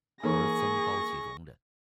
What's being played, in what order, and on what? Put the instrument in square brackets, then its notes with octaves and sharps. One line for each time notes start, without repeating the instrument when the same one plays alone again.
[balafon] E3 D#4 A4 [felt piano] A#3 [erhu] G#4 [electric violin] C#6 A#6